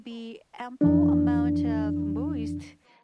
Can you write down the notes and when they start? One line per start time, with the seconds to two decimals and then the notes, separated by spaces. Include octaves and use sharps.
0.81 F2 E3 D4